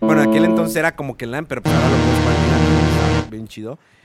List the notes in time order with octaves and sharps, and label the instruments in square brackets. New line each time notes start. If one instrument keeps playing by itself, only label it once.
[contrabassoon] A2
[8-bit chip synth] E2 A#2 D#3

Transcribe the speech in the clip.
Bueno, en aquel entonces era como que LAN, pero pues ahora lo puedes jugar en línea, que es lo que está bien chido.